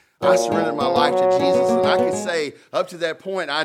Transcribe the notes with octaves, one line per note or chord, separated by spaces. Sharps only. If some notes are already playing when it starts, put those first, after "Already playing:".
A#2 F#3
G#3
F3 B3
B3
F#3
F#3 C#4
B3
A#3
G#3
B3
G#3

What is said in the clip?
I surrendered my life to Jesus, and I could say up to that point, I